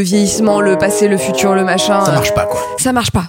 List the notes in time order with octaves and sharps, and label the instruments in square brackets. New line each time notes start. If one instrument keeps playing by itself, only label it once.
[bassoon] E2
D2
D#3
G#4
C3
F#4
D#4
G#3
B4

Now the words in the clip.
vieillissement, le passé, le futur, le machin. Ça euh, marche pas, quoi. Ça marche pas.